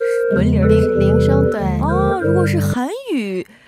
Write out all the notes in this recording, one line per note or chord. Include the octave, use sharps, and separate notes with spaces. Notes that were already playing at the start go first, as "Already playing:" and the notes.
Already playing: A#4 C5
E2 C#3 F3 G#3
A4 B4
E2 C3 E3 G3
D#2 D3 F3 G#3
A#4 C5
G2 D3 G3 A#4 C5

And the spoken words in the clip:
门铃儿的铃声音，铃声，对，哦，如果是韩语，